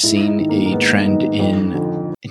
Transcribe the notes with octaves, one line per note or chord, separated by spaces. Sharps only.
G#2 E4
D#4
D#3
A#3
A#3
G#2 B3
D#3 D#4
F2
D3 F3